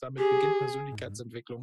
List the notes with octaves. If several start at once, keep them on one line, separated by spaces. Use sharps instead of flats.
G4 G#4